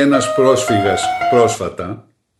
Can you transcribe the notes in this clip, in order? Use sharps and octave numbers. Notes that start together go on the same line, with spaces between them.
D#5
F5
F#5
F#5
F5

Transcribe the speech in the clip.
ένας πρόσφυγας πρόσφατα,